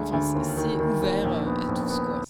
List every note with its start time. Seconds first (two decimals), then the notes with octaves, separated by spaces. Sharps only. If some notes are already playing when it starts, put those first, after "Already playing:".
Already playing: D2 D3 G#3
0.13 D2
0.35 D#2
0.57 D#3
0.79 D#3
1.02 D#2
1.24 A#1
1.46 B3
1.69 A#1
1.90 B3